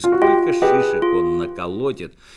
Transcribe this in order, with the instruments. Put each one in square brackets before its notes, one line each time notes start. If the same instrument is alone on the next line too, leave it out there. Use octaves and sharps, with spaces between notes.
[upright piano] F4
F#4
[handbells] F4 [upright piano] G4
[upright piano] G4 [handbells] G#4 B4
[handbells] F4